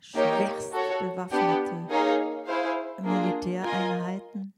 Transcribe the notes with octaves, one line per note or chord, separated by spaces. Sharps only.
A#3 D#4 G4 A#4 C#5
F#4 A4 C#5
B3 D4 G4
A#3 D#4 G#4 C#5 F5
E4 G#4 C5 F5
A#3 D4 F4 G#4
F4 A#4 D#5 G#5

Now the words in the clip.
schwerst bewaffnete Militäreinheiten.